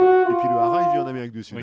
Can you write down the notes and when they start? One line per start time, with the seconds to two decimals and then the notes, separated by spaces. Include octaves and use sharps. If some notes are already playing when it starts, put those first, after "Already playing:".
Already playing: F#4
0.26 F4
0.61 F4